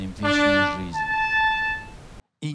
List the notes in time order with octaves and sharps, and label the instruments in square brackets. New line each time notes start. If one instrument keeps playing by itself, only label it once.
[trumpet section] D4
A5